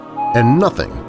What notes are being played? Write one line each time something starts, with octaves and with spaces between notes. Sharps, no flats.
G#5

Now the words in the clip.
and nothing